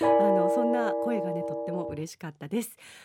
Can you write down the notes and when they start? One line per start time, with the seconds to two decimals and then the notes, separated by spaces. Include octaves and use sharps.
0.01 E4 A#4 D5 G#5 B5